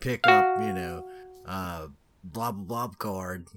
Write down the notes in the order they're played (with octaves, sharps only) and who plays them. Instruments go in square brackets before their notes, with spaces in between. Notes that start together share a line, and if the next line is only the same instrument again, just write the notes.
[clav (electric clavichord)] F#4 F5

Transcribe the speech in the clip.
pick up, you know, uh, blah blah blah card.